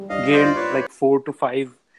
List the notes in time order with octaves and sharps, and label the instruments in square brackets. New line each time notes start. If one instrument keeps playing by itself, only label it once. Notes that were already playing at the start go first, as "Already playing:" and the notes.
Already playing: [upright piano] G3
[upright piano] D4 [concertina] D#5 F5
[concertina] C5 D5
[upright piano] F4
[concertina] B4 C#5